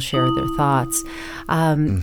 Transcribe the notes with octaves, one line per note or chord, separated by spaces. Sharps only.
E4 D#6 F#7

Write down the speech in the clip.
share their thoughts. Um,